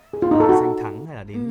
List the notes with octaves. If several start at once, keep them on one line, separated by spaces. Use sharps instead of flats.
G#4
F4
D#4
A4
F#4